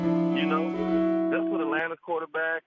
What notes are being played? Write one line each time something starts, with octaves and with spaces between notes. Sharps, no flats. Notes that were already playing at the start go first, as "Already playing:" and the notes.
Already playing: F3 D4 E4
F#3
F#3 E4 F#4
E4 F#4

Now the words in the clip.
You know, they'll put Atlanta's quarterback.